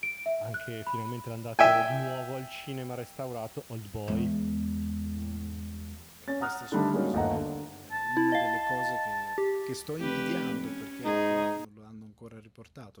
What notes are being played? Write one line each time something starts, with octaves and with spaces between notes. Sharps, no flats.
D7
E5
F#6
B5
E5 G5 G#5
E2 G#3
C#4 A6
F#5 A#5 D#6 F6 F#6
D3 D#3 G3 A3 D4
G3 G#3 A#3 C#4 D#4 F#4
G1 D#2 A3 D#5 F#5 A#5
D3
A5
E4
D#5 F5
G4
F1 G4 B4
C#4
G#2 D#4 G#4